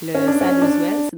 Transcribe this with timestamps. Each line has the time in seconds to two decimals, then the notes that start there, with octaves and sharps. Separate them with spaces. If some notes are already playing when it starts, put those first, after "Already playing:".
0.14 C#4
0.27 D4
0.41 C#4
0.62 D4